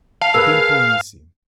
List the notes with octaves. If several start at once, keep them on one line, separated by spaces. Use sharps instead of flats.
F5 A5
G#4 A#4 B4 E6 F#6